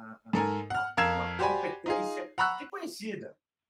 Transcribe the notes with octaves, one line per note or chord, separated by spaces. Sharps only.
G#2 A4 A#4 G#5
F#5 F6
F2 A#4 F5 E6 G#6 E7
F#4 G4 C5 D5 G#5 B5
D#4 F4 G#4
F#5 A#5 B5 C#6 E6 F#6